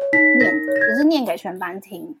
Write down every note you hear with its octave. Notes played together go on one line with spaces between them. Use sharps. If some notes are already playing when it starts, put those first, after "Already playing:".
Already playing: C#5
D#4 B6
A#4 A#6
C#5
A#6
G#6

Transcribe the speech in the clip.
念的，我是念给全班听。